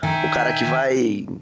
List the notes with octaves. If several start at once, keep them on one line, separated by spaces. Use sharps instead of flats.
D#3 E5 G5 G#5